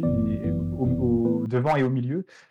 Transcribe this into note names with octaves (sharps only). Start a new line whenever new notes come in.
G1 F#2 E3 B3 D5
G1 F#2 E3 B3
G1 F#2 E3 B3
E3 B3 B4